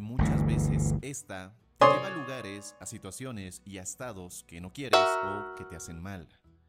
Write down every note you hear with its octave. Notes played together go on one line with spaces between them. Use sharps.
G1 D2 E3
C#5 D5 G#5 C6 D#6
F#4 A#4 E5